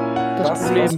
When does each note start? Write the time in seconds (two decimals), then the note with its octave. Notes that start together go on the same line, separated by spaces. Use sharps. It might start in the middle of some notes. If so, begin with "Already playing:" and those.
Already playing: A#2 A#3 C#4 E4 G#5
0.16 F#5
0.62 A#2 F#3 B3